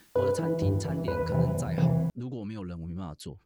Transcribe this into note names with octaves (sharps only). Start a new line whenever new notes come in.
G2 B4
E3
G2
E3
E2 B4
C3 E3
E2
C3 E3